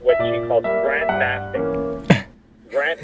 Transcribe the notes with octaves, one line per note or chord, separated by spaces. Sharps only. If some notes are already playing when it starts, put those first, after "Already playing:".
E5
A#2 D5
G3 A#3 E5
E5
G2 F#5
E3 A#3 C#4